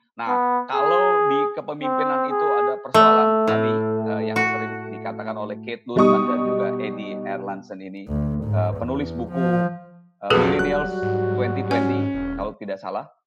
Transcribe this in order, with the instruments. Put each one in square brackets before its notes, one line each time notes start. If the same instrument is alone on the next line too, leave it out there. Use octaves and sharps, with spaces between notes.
[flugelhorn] B3
G#4
C4
G#4
[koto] A3
A2
F#4
[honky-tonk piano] B2 G3 D#4 C#6 D#6
[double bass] D2
G#2
E2
F3
[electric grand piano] B1 F2 [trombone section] F#3 G3 F#4 [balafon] G#4 A4 B4
[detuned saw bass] D#1 [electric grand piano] F#6
[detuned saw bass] G#2
[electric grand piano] C#4 [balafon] G#5
[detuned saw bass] E1